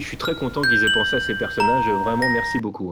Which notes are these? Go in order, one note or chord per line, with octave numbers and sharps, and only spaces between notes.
F6
G6
F#7
A#5
A#6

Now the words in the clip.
Je suis très content qu'ils aient pensé à ces personnages. Vraiment, merci beaucoup.